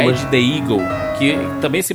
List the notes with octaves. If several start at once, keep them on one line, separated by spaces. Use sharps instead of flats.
G#1 E5
F#2 C#3
E5
G#1 D#5
F#2 C#3 C#5